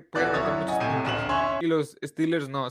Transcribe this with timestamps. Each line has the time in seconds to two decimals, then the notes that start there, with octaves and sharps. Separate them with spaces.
0.15 D1 E3 F#4 D5 F#6 A6
0.33 F#2 E4 C#5 D#6 A6
0.68 D#5 F#5 G#5
0.80 A2 C3 G#5 G6 D#7
1.05 A1 D2 E7 F#7
1.29 C#4 C#5 E5 G#5 C6